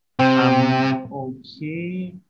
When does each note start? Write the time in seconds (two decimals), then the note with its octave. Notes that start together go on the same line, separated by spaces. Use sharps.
0.19 C3 C4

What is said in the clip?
Um. Okay.